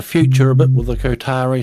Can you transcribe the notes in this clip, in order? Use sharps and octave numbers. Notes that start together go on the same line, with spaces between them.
C3
F#1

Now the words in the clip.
future a bit with the Kotare